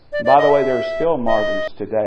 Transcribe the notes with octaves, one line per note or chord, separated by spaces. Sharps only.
D5
D5
D#5
E5
D#5